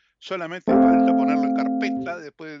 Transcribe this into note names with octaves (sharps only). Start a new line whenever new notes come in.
A3 C4 G4 F5